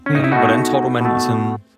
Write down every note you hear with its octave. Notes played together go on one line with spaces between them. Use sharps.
C#4
D#4
E4
B2 A3 D#4 F#4
B2 A3